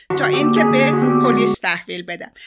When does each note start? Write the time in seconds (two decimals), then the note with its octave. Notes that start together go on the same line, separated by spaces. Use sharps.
0.10 D3 F#4
0.33 G4
0.41 A#3
0.56 G#4
0.71 D3
0.79 G#4
0.93 F#4
1.02 B3 G4
1.24 F#4
1.32 G#3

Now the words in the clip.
تا اینکه به پلیس تحویل بدم.